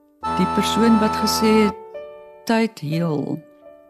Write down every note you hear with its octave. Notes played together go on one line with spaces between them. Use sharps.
E2 A5 E6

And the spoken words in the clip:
die persoon wat gesê het tyd heel